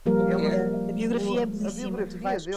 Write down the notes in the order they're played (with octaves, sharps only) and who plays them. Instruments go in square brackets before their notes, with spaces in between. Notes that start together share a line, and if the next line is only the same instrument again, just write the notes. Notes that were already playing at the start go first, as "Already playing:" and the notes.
[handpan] F3 G3 A#3 A#4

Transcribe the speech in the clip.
É uma, a biografia o, é belíssima, tu vais dele.